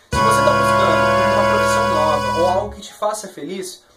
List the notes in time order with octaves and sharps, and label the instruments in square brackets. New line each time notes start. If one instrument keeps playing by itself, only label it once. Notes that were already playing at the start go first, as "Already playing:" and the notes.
[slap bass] C#2 A2 [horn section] D4 E4 F4 [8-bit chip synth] B4 [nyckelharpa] C#5 C#6